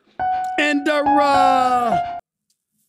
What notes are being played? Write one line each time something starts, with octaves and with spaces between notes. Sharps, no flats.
F#5
G#5
F#5
F5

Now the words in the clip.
And, uh,